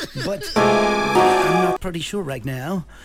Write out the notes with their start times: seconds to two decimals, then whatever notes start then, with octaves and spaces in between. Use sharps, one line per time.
0.56 C3 E3 G#3 A3 F4 G#5 D6
1.15 F3 D4 D#4 F#4